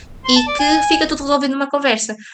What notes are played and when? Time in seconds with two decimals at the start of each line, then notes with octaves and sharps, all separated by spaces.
0.25 C6
0.36 A5
0.47 D5
0.59 G#5